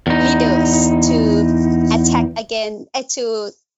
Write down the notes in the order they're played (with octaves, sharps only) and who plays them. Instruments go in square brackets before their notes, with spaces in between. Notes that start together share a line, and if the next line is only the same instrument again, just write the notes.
[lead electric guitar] E2 D#4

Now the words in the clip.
leaders to attack again uh, to